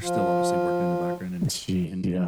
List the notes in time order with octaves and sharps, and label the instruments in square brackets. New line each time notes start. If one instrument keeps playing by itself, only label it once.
[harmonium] F3 F4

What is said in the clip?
still obviously working in the background and Gee, and, yeah.